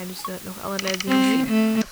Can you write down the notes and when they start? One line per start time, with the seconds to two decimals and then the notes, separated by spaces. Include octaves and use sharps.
1.08 C4
1.47 A3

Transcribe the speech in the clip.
je dus eh, nog allerlei dingen zien.